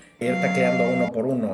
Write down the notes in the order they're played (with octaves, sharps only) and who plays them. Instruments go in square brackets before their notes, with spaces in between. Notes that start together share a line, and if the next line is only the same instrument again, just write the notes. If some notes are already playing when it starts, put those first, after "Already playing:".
[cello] F#3 F5